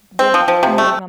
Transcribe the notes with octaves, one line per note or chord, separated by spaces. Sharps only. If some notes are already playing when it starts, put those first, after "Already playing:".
C4
F3
F3
C3
A3